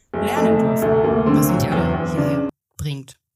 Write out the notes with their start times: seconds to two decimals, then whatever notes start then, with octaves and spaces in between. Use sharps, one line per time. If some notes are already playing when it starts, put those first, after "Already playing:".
0.14 F#1
0.36 F2 A3
0.59 C3
0.82 D2 A3
1.04 D2 A#3
1.26 D3 C4
1.49 F#3
1.72 E2
1.94 E2
2.17 C#3 D4